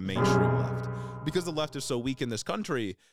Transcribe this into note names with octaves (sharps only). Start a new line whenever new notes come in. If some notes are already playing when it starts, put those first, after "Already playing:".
B1 F#2 C3 G3 G#4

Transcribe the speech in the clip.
mainstream left, because the left is so weak in this country,